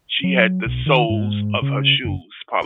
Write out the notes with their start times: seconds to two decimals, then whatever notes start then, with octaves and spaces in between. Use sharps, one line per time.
0.24 F#3
0.66 B1
0.86 D#3
1.10 G#2
1.62 C#3
2.05 F#1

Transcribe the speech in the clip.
She had the soles of her shoes polished.